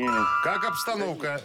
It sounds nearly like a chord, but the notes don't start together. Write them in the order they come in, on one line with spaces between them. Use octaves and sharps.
B5 E6 F6 D6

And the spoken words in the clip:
Не. Как обстановка,